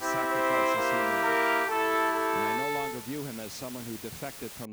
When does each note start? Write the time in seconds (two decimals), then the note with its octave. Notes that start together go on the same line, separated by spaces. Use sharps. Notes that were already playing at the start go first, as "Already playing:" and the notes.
Already playing: C4 E4 G4
0.29 C5
0.75 A#3 E4 G4
1.22 A#4
1.67 A3 E4 G4 A4
2.13 A4